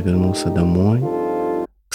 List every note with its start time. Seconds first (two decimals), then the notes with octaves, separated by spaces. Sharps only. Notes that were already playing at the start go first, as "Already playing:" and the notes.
Already playing: A#2 A3
0.11 D#4 G4
1.01 G2 F3 C4 D#4 F4 A4